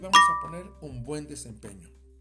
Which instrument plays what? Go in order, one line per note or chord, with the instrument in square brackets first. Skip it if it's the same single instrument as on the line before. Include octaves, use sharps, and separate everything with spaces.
[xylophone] B5 D6 A#6